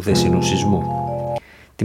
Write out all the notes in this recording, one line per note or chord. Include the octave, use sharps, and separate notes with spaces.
F2 C3 F3 G#3 B3 G#5
G#5
A5
G#5
F5
D5